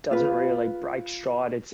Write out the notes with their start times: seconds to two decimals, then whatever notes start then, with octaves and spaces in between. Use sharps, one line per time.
0.11 F4 B4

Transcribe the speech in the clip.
doesn't really break stride. It's